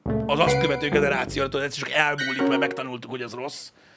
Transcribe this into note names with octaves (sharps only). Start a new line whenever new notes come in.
C#2 A#2 A3
C#2 C#3 B4 F#5 C7 D7
C#2 F3 G3
G1
F#6 G6 A#6 B6 C#7
C#4 F#4 A#4